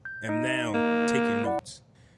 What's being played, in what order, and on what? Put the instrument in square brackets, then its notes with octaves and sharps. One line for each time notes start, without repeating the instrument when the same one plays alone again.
[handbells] G6
D#4 D#5
[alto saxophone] A#3
[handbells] E4 D5 F#5